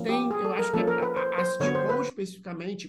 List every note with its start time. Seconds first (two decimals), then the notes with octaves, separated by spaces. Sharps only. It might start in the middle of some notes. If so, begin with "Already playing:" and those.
Already playing: F3 A#3 C#4
0.09 G4
0.31 G#4
0.45 A4
0.59 A#4
0.74 F3 A#3 C#4 A4
0.87 A#4
1.02 B4
1.17 C5
1.38 C5
1.60 D3 F#3 B3 C#5
1.75 C5
1.89 B4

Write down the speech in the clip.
tem, eu acho que a, a, a sitcom especificamente,